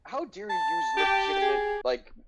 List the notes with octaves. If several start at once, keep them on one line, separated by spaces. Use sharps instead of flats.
A5
G4
G#4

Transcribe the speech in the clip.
Cares. How dare you use legitimate like